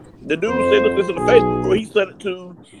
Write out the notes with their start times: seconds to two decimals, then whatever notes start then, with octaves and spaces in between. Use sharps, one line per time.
0.48 F2 C5
1.16 B1 G#4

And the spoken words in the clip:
The dude said, "Look, at this on the Facebook group." He sent it to